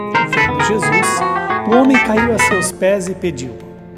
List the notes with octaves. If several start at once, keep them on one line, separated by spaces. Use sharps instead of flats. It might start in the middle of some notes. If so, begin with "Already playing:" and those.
Already playing: G#3
D#3 A#4 C5
C5
A4 B4
B3
G#4 A#4
A2 G#4
A4
F#4 G#4
F3
F#4
G4
A2 F#4 G#4
F4 G4
A3
G4 A4
B2 G#4 A#4
A4 B4
F#3 D#5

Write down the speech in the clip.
Vendo Jesus, o homem caiu a seus pés e pediu: